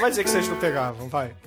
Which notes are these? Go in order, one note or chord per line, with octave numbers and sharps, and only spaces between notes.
A3 F#4 A4